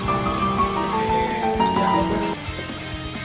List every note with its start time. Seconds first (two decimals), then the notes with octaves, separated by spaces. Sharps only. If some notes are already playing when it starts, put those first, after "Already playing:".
Already playing: A#2 G3 C#6
0.08 C2 D6
0.26 C2 D#6
0.42 G3 D6
0.58 G3 C#6
0.76 E3 A#5
0.93 A3 A5
1.09 A3 A5
1.26 A3 A5
1.43 A3 G5
1.59 F#2 A#5
1.76 F#2 B5
1.87 B5
1.93 E3 A#5
2.10 G#3